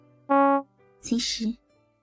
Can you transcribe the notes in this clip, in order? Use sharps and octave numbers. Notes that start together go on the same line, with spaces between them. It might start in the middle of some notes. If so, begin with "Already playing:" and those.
C#4